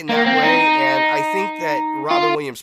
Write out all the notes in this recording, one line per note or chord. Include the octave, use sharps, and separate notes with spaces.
A#3
C4
D#4
F4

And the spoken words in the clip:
in that way and i think that robin williams